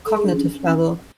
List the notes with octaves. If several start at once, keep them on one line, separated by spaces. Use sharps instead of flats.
A4
G#4
D4
C#4